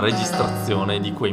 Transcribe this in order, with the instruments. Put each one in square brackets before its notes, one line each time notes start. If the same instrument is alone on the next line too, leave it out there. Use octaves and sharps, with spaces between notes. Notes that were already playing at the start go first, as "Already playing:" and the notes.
Already playing: [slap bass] C4
[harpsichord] F#3 [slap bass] G#3
[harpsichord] F3
D#3 F#3
[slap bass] G#2
F3